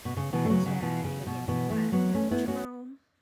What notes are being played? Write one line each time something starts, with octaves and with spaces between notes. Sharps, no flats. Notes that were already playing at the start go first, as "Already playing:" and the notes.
B2
C#3
B2 E3
A3
C#3 F#3
C#3 F#3
B2 E3
C#3
B2
B2 E3
E3 A3
F#3 B3
A3 C#4
B3 E4
C#4 F#4